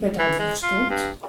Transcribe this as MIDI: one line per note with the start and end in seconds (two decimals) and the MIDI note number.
0.19 0.37 52
0.39 0.54 56
0.63 0.88 65
0.90 1.09 43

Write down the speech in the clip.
ben daarmee gestopt,